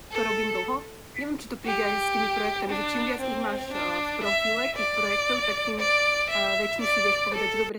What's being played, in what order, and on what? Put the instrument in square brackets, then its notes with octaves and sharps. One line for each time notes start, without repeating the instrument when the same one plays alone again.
[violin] A4
G4
D4
C4
D4
E5
D5
D5
E5
D5
A4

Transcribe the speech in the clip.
to robím dlho. Neviem, či to príde aj s tými projektami, že čím viac ich máš v profile tých projektov, tak tým väčšmi si vieš povedať, že dobre,